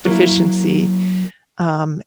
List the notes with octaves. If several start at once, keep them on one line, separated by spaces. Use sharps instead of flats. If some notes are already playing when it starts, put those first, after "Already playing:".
F#3 A#3 E4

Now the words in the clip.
deficiency. Um,